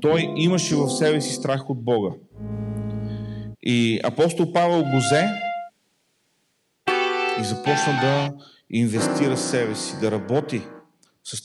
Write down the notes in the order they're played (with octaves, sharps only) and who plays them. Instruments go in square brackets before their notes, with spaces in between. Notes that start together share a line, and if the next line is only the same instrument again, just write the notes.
[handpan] D3 G#3 E4 F4
B3 C4 G4
[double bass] A1 G#3
[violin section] F5
[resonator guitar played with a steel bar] B3 F#4 [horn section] G4 [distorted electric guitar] A4
[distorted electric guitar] E3 A3 [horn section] G3 G4 A5 [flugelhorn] G5
[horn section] D#3 A5 [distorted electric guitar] E3 F#5
[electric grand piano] D#3 E3 F#3 C4 D4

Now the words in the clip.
той имаше в себе си страх от Бога. И апостол Павел го взе и започна да инвестира себе си, да работи с